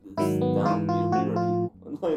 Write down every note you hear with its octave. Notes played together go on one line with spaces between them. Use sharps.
G#2 D#3 F#3 E4
B3
G#2 E3 F4
F4
A2 F3 F#4
F4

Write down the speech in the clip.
it's dumb. You know, people are people.